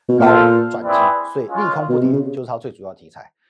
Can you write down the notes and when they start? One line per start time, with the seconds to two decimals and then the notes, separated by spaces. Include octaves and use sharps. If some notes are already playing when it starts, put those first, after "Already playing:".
0.09 B2
0.20 A#2 F4 A4 C5 F5
0.85 C4 E4 G#4 B4 D5
1.49 G#3 C#4 F4
1.89 B2
2.01 C3
2.13 C#3